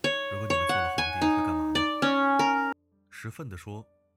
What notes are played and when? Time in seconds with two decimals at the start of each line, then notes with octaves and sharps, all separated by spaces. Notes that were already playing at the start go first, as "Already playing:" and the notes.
0.04 C#5
0.50 C#5
0.69 F#5
0.98 G#5
1.21 D#4
1.75 D5
2.02 C#4
2.39 A#4